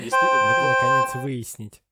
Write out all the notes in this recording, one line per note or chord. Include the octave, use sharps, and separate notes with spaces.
C5 G5